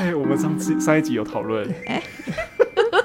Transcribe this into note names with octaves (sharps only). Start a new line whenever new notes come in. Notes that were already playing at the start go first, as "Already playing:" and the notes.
F#3 A3 C4 D#4 E4 G4
C4 D#4
B4
C7 D7